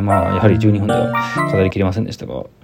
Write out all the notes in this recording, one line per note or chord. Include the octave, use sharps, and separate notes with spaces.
D5 E5 F5 A#5 C6 E6
A2
B2 A#3 D5 F#5 G5 F6
A#5 D6 F6 A#6
D3 F3 D#5 E5 C6 B6